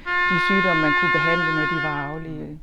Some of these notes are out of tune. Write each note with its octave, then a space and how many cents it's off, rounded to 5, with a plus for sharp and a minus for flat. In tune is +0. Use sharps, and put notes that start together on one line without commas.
F4 +35